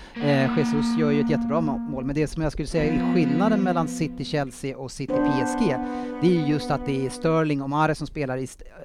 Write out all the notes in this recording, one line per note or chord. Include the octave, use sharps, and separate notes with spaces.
A#3 F#5
F3 B3
B3 D4 C5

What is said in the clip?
Eh, Jesus gör ju ett jättebra mål, men det som jag skulle säga är skillnaden mellan City-Chelsea och City-PSG, det är ju just att det är Sterling och Mahrez som spelar ist-